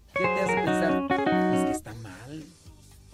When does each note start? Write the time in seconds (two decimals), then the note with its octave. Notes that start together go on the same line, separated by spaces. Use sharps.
0.16 C#5
0.24 F#3 G#4 C5
0.46 F#3 A#4
0.57 G#4
0.67 F#3 D#4 F#4
0.89 C#4
1.10 C#4 F#4
1.18 G#4
1.26 D#4 F#4
1.32 F#3
1.53 C#4